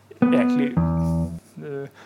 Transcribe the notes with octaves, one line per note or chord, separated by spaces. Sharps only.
B3
E2